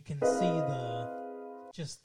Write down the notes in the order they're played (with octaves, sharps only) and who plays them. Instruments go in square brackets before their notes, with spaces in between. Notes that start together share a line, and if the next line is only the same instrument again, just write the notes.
[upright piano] C4 E4 G#4 B4 D#5 F5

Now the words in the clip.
can see the just